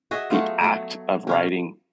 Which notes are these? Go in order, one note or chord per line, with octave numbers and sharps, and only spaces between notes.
F#4 G#4 D#5 E5
F#3 A3 B3 F4
F#3 A3
B2 C#4 F5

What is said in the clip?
the act of writing